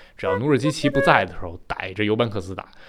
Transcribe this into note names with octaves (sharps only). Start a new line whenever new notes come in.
B4
C5
D5
C#5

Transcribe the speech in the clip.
只要努尔基奇不在的时候，逮着尤班克斯打，